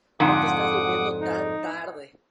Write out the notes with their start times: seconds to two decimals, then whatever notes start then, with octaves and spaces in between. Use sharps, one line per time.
0.20 F2 G#2 D3 F#5 D6 D#6
1.21 D#4